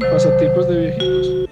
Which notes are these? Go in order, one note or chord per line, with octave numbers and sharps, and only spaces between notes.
C3 D#3 F#3 C5
F#4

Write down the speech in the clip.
pasatiempos de viejitos,